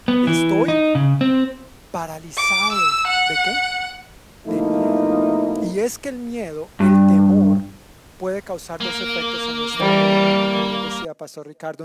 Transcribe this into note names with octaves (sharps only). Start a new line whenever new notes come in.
B3
E3
D#4
C#3
C4
D6
E6
F#5
B2 F3 A3 A#3 D#4 E4
G2
A#3
E3 G3